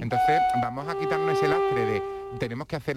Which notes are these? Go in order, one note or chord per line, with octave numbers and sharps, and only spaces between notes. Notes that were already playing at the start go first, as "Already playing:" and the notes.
F#5
G4